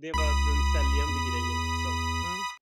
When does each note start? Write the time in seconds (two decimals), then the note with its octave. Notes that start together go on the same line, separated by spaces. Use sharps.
0.14 C#2 B5 D#6
1.08 E2